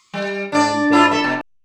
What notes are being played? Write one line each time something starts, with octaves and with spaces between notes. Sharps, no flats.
G3
D4 D5
D4 E4 F4
A4 E5
B2